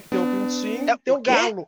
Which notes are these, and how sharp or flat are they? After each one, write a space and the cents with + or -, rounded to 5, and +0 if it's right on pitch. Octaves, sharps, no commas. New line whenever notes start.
B3 +30 D4 +0